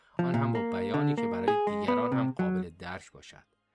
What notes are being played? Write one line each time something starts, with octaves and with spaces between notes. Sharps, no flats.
F3
A#2
A#3
D3
A#3
G#4
G#3
B3
C3
F#3